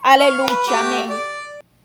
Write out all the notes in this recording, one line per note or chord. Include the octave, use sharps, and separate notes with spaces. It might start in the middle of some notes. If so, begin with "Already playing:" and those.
C#5 F5
B4
A3 F#4 G4
D5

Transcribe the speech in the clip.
Aleluya, amén.